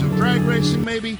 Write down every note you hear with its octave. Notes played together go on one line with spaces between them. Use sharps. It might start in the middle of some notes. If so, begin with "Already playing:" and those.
Already playing: F#1 E2 D3 F#3
A4
G#4
D4